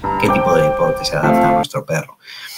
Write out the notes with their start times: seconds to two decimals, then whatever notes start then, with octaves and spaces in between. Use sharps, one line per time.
0.04 G2 A#5
0.28 C5 G5 D6
1.23 F3 A3 C4 F5